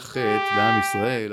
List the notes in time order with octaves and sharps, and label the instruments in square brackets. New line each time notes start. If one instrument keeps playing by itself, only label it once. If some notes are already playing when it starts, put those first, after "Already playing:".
[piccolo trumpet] G4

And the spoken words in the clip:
חטא לעם ישראל,